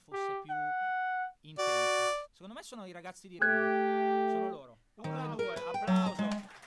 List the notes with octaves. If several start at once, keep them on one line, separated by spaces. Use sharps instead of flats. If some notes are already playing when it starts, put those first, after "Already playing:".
G4
F#5
F#4 D5
A3 G4 F#6 G#6
D#3
A#4
B4
G5
F#3
A#5
G#3